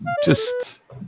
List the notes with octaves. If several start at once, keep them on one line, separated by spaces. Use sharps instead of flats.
F5
D5
C#5
A4
B4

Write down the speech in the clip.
just